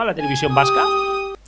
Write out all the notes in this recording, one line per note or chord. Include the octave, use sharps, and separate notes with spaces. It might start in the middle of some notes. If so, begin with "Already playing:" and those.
G#5
G4 D#6